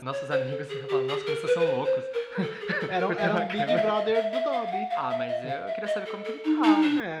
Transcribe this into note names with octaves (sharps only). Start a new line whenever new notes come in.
C#5
C5
A4
G#4
G4
G#4
A#4
B4
B4
C5
C5
A#4
A4
G#4
A4
A#4
E5
F5
F5
D#5
E5
D#5
E5
E5
F5
F5
F#5
F5
E5
D#5
F5
E5
D#5
A4
A4
D#4
D#4
D4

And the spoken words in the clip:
Nossos amigos falavam, nossa, como vocês são loucos. Era, era um Big. Brother do Dobby. Ah, mas eu queria saber como que ele tá. É.